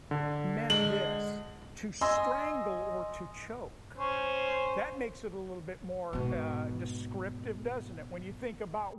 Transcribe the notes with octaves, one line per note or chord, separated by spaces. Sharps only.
D3
G#3 F#7
D#5 G#5 C6 E6
C#4 C5
G#2 B2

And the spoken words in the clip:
meant this to strangle or to choke. That makes it a little bit more uh, descriptive, doesn't it? When you think about